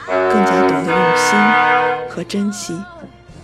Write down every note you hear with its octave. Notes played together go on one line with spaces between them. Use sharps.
F#2
D#3 B3